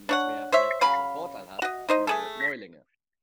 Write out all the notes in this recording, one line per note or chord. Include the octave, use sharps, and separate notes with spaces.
D4 C#5 F#5
C5 C#5 E5
C#3 F#3 F5 B5
F#4 D#5
D#4 C5 D#5
A3 G#4 A4